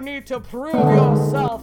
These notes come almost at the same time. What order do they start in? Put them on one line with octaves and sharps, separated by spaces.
B3 A3 D3 D#3 G#3